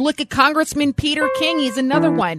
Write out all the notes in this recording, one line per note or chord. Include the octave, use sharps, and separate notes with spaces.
C5 C6 C#6
E3 D4 E4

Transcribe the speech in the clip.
look at Congressman Peter King, he's another one.